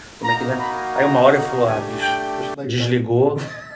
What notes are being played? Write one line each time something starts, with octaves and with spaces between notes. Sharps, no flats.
A#3 D#4 F#4 A#5
B5
A#5
A3 D4 G4 G#5
G5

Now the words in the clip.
como é que, né? Aí uma hora ele falou, ah, bicho, desligou,